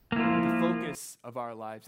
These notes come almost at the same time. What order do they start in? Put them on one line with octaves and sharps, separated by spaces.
A#3 E4 F4 F3